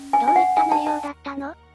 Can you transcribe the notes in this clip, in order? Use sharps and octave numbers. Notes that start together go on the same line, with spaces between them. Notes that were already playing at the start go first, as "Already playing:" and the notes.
Already playing: C#4
G#5
G#5
F#5
G#5
A5
A5